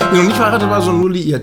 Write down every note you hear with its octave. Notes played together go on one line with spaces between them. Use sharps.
F3 E5
G#2
G#2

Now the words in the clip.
Die noch nicht verheiratet war, sondern nur liiert.